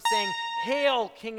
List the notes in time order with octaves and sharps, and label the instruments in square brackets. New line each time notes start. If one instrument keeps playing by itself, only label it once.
[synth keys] A#5